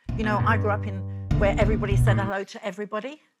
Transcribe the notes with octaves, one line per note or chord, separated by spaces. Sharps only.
C3
B2
G2
D3
D3
C3
B2
A2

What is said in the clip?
You know, I grew up in where everybody said hello to everybody,